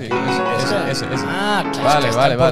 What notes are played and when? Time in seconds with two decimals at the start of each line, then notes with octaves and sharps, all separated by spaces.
0.11 A2 F#4 B4
0.16 F#3
0.28 F#4 B4
0.39 C#5
0.46 F#4 B4
0.63 E2 C#3 E3
1.13 C#2 C#3 F#3
1.64 C#2 C#3 E3 A4
1.82 A4 C#5
1.99 A4 C#5